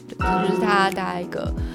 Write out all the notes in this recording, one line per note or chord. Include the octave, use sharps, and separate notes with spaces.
F3 F#3 F#4 A#5 E6 E7